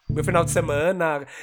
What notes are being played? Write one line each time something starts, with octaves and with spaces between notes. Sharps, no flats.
D1 A#2 D3 A3